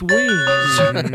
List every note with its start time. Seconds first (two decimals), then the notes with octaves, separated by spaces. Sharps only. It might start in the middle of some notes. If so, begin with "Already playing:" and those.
0.09 C#5 A6
0.29 F#6
0.47 C#5 D#6
0.66 D#6
0.78 C#5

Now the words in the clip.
wings. Mm-hmm,